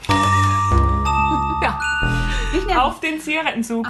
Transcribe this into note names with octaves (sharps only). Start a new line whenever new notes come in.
G2 A#5 D6 A#6
C#2
A5 D#6 E7
F#6 D#7 F7
E1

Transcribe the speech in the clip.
ja, nerven, Auf den Zigarettenzug.